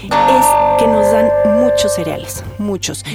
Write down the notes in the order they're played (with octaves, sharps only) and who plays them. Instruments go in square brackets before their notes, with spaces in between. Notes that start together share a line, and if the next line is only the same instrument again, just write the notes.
[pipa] C#3 F#3 D4 [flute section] C5 [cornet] D5